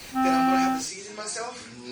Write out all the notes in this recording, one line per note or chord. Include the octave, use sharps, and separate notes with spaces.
C4